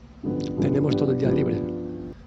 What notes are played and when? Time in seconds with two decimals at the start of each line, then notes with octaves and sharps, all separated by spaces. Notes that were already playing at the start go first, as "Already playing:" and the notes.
0.23 A1 G2 D3 F3 B3
0.57 A1 G2 D3 F3 B3
0.91 G2 F3 B3 D4 G4
1.25 G2 F3 B3 D4 G4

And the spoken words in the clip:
tenemos todo el día libre.